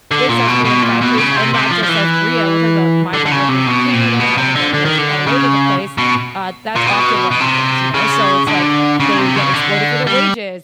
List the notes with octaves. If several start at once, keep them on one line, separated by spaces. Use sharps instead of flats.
D3
A#2
B2
B2
A#2
B2
C#3
C3
C3
F3
F3
E3
D3
D3
C#3
C3
B2
A#2
B2
C3
D3
D3
D#3
D3
C#3
B2
A#2
B2
B2
C3
C#3
D3
C#3
C3
C#3
D3
G3